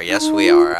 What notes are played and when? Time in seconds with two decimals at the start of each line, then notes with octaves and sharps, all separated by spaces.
0.09 D#4
0.42 F4